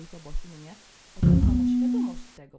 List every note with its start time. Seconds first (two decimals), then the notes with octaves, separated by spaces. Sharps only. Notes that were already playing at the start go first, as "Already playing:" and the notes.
1.23 F3
1.33 C#4
1.42 B3